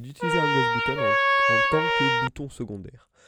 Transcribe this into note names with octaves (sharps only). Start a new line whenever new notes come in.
A#4
C#5
A#4